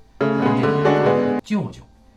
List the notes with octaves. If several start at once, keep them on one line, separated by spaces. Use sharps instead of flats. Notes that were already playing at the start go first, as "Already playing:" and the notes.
C#3 A3
G#3 B3
D3
G#3 D4 F#4
G#3 B3